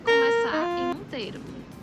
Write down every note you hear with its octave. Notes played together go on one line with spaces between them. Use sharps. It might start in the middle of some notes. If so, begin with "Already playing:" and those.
A#4
D#4
F4